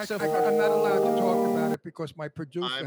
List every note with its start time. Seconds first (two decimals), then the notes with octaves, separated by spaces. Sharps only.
0.20 D#3
0.34 F#5
0.61 G#3
0.88 G4
1.03 A#3
1.33 G3